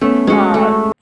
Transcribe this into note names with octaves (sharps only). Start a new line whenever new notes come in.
A3 B3 C#4
G#3 C#4 F#4
A3